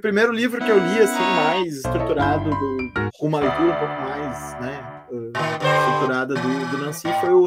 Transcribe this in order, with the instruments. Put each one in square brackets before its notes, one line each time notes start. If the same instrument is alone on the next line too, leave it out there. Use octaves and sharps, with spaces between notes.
[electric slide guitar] B3 C#4 A#4 [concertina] E4 F#5
[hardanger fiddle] D#4 C#5
[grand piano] B1 C5
E4 A4 C#5 D#5
G1 G2 E4 B5 C6 G6
B5 C6
D7
G#2 F#4 A#4 F6 A#6
[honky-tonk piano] D2 D5 E5 D#6
[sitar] A2 D#3
G2 D3 C5
E3
G#2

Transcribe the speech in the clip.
primeiro livro que eu li, assim, mais estruturado, do, com uma leitura um pouco mais, né, uh, estruturada do, do Nancy, foi O